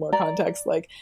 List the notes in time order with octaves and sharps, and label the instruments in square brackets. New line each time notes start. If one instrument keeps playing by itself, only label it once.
[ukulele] D5 A#5